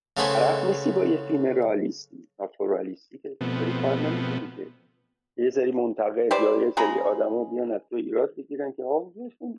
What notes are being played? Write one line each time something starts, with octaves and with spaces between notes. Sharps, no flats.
C#3 A3 B3 G#4 C5 E5
B2 F3 A3 B3 C4
G4 B4 C5 D5
C#3 G#3 A#5 B5